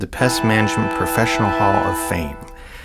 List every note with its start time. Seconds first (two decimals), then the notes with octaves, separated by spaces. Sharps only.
0.19 E3 B4 E5 G5 A5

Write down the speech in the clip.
the Pest Management Professional Hall of Fame.